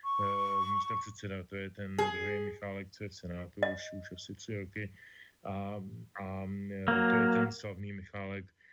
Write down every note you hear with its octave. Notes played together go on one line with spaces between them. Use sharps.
C#6
G#4
D#5
F#3 A#3